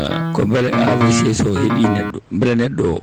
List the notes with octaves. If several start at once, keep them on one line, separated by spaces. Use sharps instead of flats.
E3
A#2
G#2
A#2
C#3
A#2
G#2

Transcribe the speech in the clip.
ko beele avc so heeɓi neɗɗo beele neɗɗo